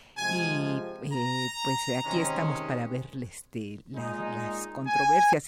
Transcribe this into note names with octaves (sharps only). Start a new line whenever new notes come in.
C3 F3 G#3 G#5
A#5
C3 D#3 G#3 C#4
A#2 G#3 D#4
G#5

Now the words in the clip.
y eh, pues aquí estamos para ver este, las, las controversias